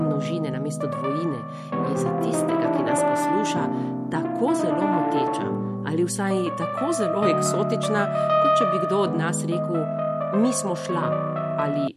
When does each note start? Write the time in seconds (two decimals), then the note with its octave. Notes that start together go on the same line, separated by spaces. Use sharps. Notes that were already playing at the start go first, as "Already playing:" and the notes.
Already playing: C3 D#3 G#3 B3 D#5
0.80 D5
0.93 C#5
1.04 D5
1.72 C3 E3 G#3 B3 C#5
1.84 C5
1.95 G4
2.06 F4
2.18 E4
2.34 D#4
2.49 E4
2.64 D4
2.75 C#4
2.88 D4
2.98 D4
3.09 D4
3.56 C3 F3 A#3
4.15 E4
4.25 F4
4.48 E4
4.59 D#4
4.70 D4
4.82 D4
4.93 F4
5.04 A4
5.16 A4
5.28 C#5
5.40 A#2 G3 B3
6.31 D5
6.46 C#5
6.62 D5
6.77 E5
7.00 D#5
7.22 D3 F#3 A3 D#5
7.46 E5
7.83 D5
7.99 E5
8.15 D#5
8.30 D#5
8.45 D#5
8.61 D5
9.06 D#3 G#3 B3
9.52 D#5
9.75 E5
9.99 D#5
10.21 D5
10.34 C5
10.44 C#5
10.89 D#3 F#3 B3 C#5
11.02 D#5
11.12 D5
11.36 E5
11.59 E5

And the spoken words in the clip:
množine namesto dvojine je za tistega, ki nas posluša, tako zelo moteča ali vsaj tako zelo eksotična, kot če bi kdo od nas rekel: Mi smo šla ali